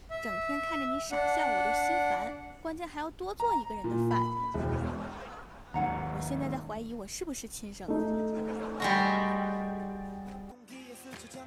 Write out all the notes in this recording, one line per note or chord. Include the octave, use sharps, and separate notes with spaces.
E5
D4 F#5
A#5
A#2
B5
E1
D#2 G#2 C#4 F#5 A#5
A3 D#4
G3 G#3 F#4